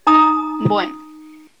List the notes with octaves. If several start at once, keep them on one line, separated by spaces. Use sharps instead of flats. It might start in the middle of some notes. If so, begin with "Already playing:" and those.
D#4 A#5 D#6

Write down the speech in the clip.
bueno.